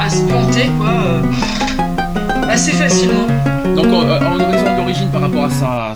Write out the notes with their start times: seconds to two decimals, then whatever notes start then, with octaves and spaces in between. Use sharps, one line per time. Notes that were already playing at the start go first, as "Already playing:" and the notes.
Already playing: D#3 G#5
0.12 F#3
0.30 C3
0.48 B3
0.67 D#3
0.87 F#3
1.05 C3
1.23 B3
1.41 G#3 A5
1.60 C4 G#5
1.78 F3 G#5
1.98 F3 G5
2.16 G#3 F#5
2.29 G5
2.35 C4
2.42 F#5
2.53 F3
2.72 F3
2.91 F#3
3.09 A#3
3.28 C#3
3.46 C#4
3.65 F#3
3.83 A#3
4.02 C#3
4.21 C#4
4.39 F#3 F5
4.53 B3 E5
4.66 F5
4.77 C#3
4.95 C#3
5.13 F#3
5.33 B3
5.51 C#3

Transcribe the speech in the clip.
à se planter quoi, euh, assez facilement. donc euh, en raison de l'origine par rapport à sa,